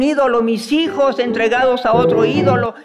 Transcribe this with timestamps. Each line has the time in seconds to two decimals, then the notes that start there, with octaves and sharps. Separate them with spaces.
0.87 G4
1.27 A#3 C#4 A4
1.57 F#5
1.93 E3 F3 E4 G4
2.11 D3 A#3 E4 G#4
2.33 A2 C#3 F3 G3 F4 F#4